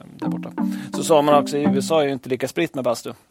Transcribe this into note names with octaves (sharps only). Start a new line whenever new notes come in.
F3 C4 D#4
G3 A#3 D4
G3 D4 F4
G#3 C4 G4 D5
A#2 G3 C4